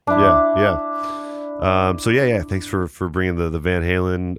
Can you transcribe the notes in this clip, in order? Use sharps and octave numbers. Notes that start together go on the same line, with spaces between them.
D4 E4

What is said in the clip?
yeah, yeah. Um, so yeah, yeah. Thanks for for bringing the the Van Halen.